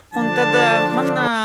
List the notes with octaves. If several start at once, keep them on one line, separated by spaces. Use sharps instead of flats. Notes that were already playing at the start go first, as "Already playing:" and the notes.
D3 F3 D4 A5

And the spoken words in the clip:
Un tad man